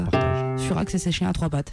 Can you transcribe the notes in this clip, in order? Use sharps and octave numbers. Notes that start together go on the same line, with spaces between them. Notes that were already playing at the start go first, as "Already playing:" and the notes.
C3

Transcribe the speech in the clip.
un partage. Furax, c'est ses chiens à trois pattes.